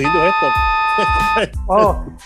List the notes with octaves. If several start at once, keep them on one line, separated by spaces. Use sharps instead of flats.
A5 D#6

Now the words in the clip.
indios estos. Oh,